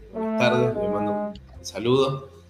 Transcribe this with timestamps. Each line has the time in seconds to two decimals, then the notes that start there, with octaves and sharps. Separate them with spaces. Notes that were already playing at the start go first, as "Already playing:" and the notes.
0.16 A3
0.74 G#3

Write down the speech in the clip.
Buenas tardes, le mando un saludo.